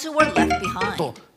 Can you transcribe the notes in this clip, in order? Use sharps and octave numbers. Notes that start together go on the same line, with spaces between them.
D4
D#2
F5
D#6
A#4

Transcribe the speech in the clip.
who were left behind. 또